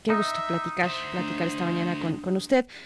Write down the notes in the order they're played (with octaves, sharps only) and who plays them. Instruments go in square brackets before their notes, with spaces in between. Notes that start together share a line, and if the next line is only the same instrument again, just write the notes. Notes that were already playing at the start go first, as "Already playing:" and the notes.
[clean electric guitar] D#4 [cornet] E5
[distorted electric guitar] D2 E5 [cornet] C5
[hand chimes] A3 D4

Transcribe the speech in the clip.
qué gusto platicar, platicar esta mañana con, con usted.